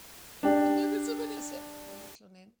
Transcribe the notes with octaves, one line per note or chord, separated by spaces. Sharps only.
D4 G4